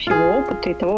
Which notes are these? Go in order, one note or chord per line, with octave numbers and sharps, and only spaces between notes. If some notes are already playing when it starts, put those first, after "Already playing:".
F4 G#4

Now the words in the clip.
его опыта и того